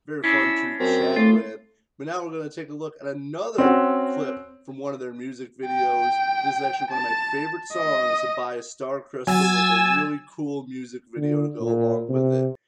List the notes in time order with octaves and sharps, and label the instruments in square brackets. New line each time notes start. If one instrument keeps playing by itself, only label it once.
[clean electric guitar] C#4 D4 [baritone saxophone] E4
[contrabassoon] F#2 [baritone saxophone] C4
[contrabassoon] A2 [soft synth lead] A3 [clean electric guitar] F4
[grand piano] C4 C#4 F#4
[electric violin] G5
A5
D#5
[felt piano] F#3 [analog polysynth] G#5 E6 A6
[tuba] D3
A#2
C3